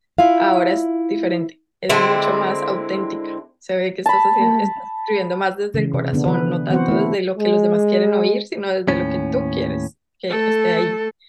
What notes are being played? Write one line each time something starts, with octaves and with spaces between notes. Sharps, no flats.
E4 F4 F5
D3 G#3 C4 E4
A5 B5
C#3 E3
C3
D3 B3 D4
E3 B4
E3 B3 C4 F#4 C5 F#5
A3 E4
G#3
D#2 A2 C#4
A3 A4